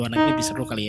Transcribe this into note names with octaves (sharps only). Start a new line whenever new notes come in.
D#4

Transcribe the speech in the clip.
luar negeri bisa seru kali